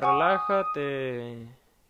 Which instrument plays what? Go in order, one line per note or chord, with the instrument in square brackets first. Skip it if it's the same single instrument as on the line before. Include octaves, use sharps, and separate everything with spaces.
[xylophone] F#5 G#5 C#6 [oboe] D#6